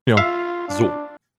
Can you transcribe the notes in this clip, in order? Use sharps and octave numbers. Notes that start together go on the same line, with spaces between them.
F4 E5 F5
D4